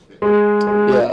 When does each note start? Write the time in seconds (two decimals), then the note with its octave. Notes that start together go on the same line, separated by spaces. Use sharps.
0.22 G#3
0.67 G#3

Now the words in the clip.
kick? Whether it's Yeah.